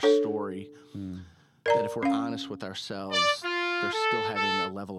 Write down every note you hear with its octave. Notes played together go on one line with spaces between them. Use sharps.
D4 A4 C#5
A#4 D5 A#5
C#4 F5
D5
F4
A4
A4